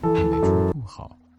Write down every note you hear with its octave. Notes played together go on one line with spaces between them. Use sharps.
E3 A4
E3
A4
F#2